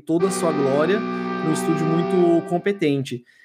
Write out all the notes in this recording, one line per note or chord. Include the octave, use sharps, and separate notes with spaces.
F#3 B3 G4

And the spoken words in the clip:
toda a sua glória para um estúdio muito competente.